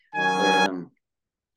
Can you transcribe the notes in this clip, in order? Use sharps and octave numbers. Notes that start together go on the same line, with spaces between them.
D#3 F#3 C#4 G#5